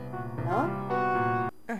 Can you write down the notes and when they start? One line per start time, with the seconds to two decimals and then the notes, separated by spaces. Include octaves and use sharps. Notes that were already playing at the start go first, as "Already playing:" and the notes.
Already playing: C2 G3 B3
0.12 A#2 F#4
0.38 C2
0.50 F4
0.64 G3
0.90 B3 F#4
1.15 A#2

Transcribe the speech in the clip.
¿no? Ajá.